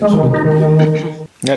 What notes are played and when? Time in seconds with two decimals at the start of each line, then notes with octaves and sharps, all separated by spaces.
0.02 G#3
0.12 D#3
0.23 C3
0.34 D#4
0.45 D#3